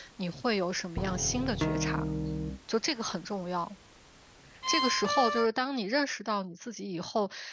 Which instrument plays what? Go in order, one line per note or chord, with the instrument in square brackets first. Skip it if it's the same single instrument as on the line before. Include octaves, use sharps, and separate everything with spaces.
[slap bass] D#1 F2 C#3
[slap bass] C2 [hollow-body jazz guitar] D#3
[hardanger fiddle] C6
D5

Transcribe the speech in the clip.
你会有什么样新的觉察？就这个很重要。这个时候，就是当你认识到你自己以后，